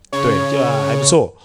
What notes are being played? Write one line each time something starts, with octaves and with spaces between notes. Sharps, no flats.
C#3 C#5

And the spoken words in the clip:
对，就啊还不错。